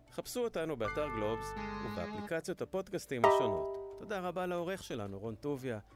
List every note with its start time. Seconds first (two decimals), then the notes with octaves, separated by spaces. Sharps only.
0.85 G1 A4 D6 F#6 C7
1.57 G#3
3.24 G4 D#5 E5 A#5 B5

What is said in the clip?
חפשו אותנו באתר גלובס ובאפליקציות הפודקאסטים השונות. תודה רבה לעורך שלנו רון טוביה,